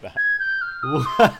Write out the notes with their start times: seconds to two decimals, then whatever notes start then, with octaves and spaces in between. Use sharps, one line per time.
0.17 G#6
0.39 G6
0.61 F6
0.83 D#6
1.06 C6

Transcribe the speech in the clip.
that. Wow,